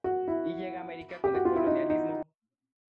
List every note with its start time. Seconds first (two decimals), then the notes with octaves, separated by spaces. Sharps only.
0.04 F#4
0.28 E4
1.24 G4
1.35 F#4
1.45 F4
1.56 E4
1.66 D#4
1.90 D#4